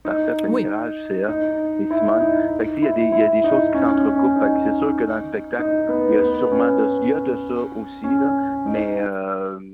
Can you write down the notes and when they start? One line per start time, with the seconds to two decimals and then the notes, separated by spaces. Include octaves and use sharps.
0.05 D#4
1.28 D#4
1.90 E4
2.20 D#4
2.82 E4
3.12 E4
3.44 D#4
3.74 C#4
3.95 C#4
4.15 C#4
4.36 D#4
5.59 D#4
5.89 B3
6.19 B3
6.51 C#4
8.04 C#4
8.66 D#4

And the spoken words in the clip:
parfaite, le Oui. mirage, CA et Simone. Fait que il y a des, il y a des choses qui s'entrecoupent. Fait que c'est sûr que dans le spectacle, il y a sûrement de, il y a de ça aussi, là, mais euh,